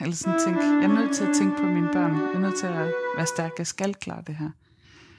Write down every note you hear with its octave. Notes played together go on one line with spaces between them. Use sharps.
E4
D4
C#4
D4
D4
D4
F#4
F#4
B4